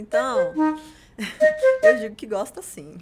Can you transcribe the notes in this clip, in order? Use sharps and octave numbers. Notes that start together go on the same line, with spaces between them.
D#5
C5
D#4
D#5
C5
D#5